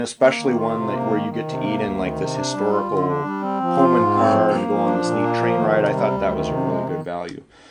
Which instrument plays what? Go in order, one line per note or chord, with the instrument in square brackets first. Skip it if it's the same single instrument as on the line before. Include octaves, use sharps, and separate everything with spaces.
[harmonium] A#3
D#3
F4
C3
A#3
D#3
D#3
C3
A#3
D2
D#3
C3
D4
G3
F4
D3
D4
G3
C4
F3
F4
G#2
C4
F3
A#3
F3
D4
A#2
A#3
F3
D#3
C3
G3
D2
D#3
C3
G#3
D#3